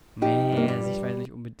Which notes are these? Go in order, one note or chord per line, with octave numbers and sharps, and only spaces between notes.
F3 D#4 G4
G2 A#3
G3
G2